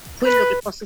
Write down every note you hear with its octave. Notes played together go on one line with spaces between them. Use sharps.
B4